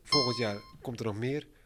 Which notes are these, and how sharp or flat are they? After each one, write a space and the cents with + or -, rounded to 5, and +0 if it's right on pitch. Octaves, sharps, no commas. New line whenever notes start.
C6 +10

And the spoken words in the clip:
Volgend jaar komt er nog meer.